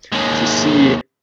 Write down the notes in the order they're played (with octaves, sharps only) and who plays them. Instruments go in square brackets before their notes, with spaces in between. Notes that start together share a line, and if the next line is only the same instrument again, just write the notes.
[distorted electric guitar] D#2 G#3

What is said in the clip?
to see,